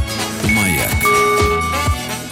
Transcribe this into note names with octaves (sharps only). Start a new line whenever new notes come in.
C#7
G#4 D6 C#7